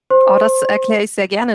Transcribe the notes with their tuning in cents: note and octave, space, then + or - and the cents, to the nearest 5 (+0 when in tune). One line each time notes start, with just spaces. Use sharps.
C5 +0 C6 +35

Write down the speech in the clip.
Oh, das erkläre ich sehr gerne.